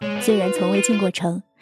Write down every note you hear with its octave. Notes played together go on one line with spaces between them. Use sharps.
G#3 C#5
B3 B4
F#4
F4 B4
D#4
F4
F4